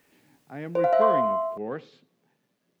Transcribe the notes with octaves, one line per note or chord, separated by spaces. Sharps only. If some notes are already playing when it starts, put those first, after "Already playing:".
C5
F5
E5
C6
E5